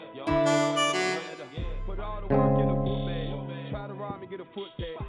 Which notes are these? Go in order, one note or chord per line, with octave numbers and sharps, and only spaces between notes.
D3 E4
D4
D5
F#3
C#3 G#3 C4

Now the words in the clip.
Your only little once nigga run it up. Put all the work in the book bag. Try to rob me, get a foot tag.